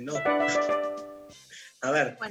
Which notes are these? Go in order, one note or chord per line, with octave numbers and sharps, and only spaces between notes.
E5
D4 B4 D5 F#5
E5
D5
D5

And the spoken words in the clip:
No. A ver, Bueno.